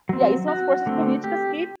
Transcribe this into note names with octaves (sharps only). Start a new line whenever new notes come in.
F#3 C4
F#4
D3 A3 C4
G4